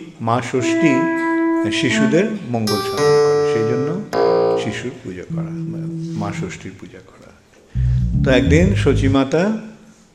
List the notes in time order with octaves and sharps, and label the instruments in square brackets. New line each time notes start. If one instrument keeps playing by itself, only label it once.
[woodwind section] E4
A3
[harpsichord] G4
D3
A#1
[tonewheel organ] E3
[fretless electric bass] B1
A#1
C#2
C#4
E2
G#1
G#1